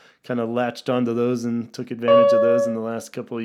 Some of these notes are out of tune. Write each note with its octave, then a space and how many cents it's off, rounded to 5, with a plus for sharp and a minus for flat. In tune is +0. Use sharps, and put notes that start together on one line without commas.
C#5 +30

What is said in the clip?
kind of latched onto those and took advantage of those in the last couple of